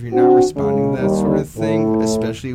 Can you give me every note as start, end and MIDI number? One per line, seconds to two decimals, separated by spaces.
0.13 0.43 60
0.13 0.43 62
0.13 0.43 66
0.56 0.92 49
0.56 0.92 56
0.97 1.37 39
0.97 1.37 55
1.57 2.30 45